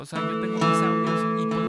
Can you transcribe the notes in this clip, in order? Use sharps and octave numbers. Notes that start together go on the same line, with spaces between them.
E3 A3
E3
E3
E3